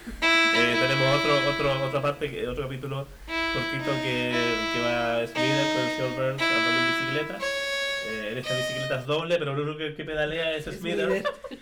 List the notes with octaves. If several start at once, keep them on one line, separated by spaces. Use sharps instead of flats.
E4
E4
E4
D#4
E4
D#4
E4
C#5
D#5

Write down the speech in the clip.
Eh, tenemos otro, otro, otra parte, otro capítulo cortito que, que va Smither con el señor Burns andando en bicicleta. Eh, en esta bicicleta es doble, pero lo único que, que pedalea es Smither.